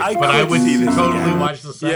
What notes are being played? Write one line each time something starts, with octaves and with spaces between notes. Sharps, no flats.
F4
B2
F#2
F3